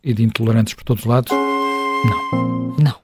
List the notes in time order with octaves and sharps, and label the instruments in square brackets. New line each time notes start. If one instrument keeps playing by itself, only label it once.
[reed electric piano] C#4 G#4 F#5 [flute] C6
[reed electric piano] A#2 F3 C4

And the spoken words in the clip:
e de intolerantes por todos os lados, não. Não,